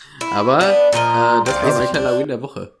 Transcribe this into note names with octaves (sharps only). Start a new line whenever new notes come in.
E4
B3 D4
A#2 F3 A#4 D#5
C4 D5 F5
D4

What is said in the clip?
Aber äh, das Weiß war mein kleiner. Win der Woche.